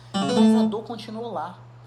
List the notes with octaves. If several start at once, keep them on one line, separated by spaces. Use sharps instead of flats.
G3
C#3
B3
A3